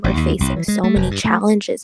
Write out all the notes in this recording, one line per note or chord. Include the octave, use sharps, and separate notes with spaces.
A1
D#2
C2
E3
G#3
A3
F1
G2
A3